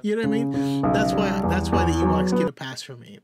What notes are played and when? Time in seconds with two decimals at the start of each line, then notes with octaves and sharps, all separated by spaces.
0.23 C#3
0.54 C#3
0.83 B1
1.13 G3
1.44 E2
1.72 E2
2.02 F#3
2.32 B3